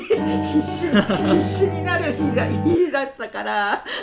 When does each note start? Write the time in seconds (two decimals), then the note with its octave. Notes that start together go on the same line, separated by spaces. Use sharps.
0.13 F#4
0.17 F#2 D3 G3 D4 D#4
0.68 F#4
1.17 G2 D3 F#3 A3 D#4 G4
2.18 G2 D#3 A3